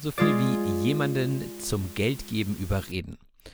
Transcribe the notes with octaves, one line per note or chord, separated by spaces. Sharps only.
G#3 F4 D5